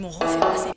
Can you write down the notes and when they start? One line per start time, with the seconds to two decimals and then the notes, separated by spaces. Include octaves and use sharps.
0.21 E3
0.42 F#3